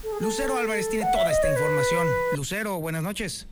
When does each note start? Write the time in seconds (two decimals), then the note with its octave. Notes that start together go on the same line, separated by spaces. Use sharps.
0.03 A4
0.12 G#4
0.21 A4
1.01 F#5
1.15 E5
1.29 D#5
1.43 C#5
1.56 B4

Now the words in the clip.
Lucero Álvarez tiene toda esta información. Lucero, buenas noches.